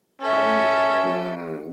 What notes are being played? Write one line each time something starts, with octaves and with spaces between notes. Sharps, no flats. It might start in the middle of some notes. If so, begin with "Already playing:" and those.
C#4 A4 E5